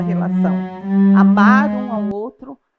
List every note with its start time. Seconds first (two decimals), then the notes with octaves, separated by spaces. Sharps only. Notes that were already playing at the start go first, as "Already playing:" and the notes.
Already playing: F3
0.28 F#3
0.84 G3
1.39 G#3